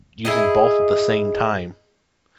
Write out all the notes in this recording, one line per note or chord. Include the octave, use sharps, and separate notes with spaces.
E4 G#4 D#5